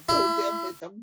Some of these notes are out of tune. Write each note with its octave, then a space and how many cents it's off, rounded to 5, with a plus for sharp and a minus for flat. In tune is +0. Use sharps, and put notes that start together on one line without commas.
E4 +35 E5 +0